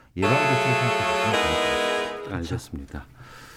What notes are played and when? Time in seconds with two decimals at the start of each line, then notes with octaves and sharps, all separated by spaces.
0.23 F#3 A3 F4 G#4 A4 C#5
1.32 G#3 B3 D#4 E4 G#4 A#4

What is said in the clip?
예방 조치를 생각해 주시면 좋을 것 같습니다. 알겠습니다.